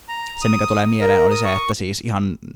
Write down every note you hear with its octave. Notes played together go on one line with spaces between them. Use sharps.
A#5
D#6
A#4
D#6
C#6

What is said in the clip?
se, mikä tulee mieleen, oli se, että siis ihan